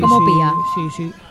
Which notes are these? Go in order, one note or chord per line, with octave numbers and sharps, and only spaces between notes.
C6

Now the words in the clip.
cómo sí, pía. Sí, sí.